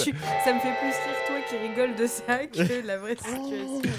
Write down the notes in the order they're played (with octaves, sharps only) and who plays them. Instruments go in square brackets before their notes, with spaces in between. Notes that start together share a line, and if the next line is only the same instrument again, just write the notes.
[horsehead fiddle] A4 [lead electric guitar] A#4 C#5 [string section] C5 E5 [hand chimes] G5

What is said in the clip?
tu- ça me fait plus rire toi qui rigole de ça que la vraie situation.